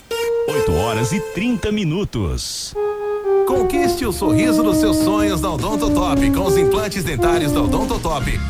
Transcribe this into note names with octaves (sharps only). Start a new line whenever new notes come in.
A#4
A4
G#4
G#4
G4
F#4
F4
D#4
D4
C#4
G4
F4
D4
C4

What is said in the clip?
8 horas e 30 minutos. Conquiste o sorriso dos seus sonhos da Odontotop com os implantes dentários da Odontotop.